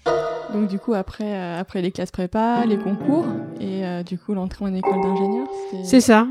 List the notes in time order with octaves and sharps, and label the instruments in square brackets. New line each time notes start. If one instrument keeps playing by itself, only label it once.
[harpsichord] F4 A#4 B4 D#5 E5 A#5
[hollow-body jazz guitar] A3 G4 G#5
C#3 F3 D4
A#2 C#3 E3
[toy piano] G4 G5 A#5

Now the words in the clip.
Donc du coup après euh, après les classes prépa, les concours et euh, du coup l'entrée en école d'ingénieur. C'est ça.